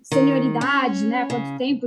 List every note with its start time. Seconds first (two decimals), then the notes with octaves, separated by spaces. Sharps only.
0.12 D#3
0.61 C#4
1.30 C#3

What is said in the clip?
senioridade, né, quanto tempo